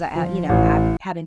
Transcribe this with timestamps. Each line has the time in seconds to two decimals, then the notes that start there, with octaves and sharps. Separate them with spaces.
0.15 F3
0.49 A1